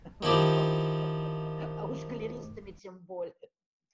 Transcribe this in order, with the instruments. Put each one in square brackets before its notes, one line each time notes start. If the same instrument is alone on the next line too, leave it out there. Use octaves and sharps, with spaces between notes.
[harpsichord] D#3 F3 E4 G4